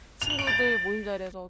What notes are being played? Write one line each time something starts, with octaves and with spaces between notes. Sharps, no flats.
F7
F#7
D7
A6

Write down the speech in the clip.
친구들 모임 자리에서